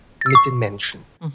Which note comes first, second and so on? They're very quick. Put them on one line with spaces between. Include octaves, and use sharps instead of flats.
A6 E6 C7 C#6